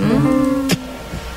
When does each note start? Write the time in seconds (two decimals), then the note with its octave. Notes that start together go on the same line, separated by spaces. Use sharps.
0.03 D3
0.10 A3
0.18 C#3
0.25 C4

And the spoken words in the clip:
Hum.